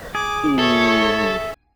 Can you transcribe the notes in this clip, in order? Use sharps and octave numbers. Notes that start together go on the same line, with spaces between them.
G#4 D6
A4 C#5 E5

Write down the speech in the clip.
Y,